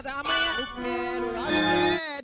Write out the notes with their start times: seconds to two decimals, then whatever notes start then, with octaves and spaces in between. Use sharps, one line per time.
0.25 C#6 D6 F#6 A6
0.73 B3 F4
1.44 G#2 F3 D#4 F4 G#5 A6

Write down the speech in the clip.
nada. Amanhã. Eu quero, axé.